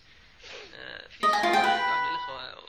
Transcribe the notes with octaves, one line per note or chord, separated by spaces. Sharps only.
D#5
G#5
F4
G5
B4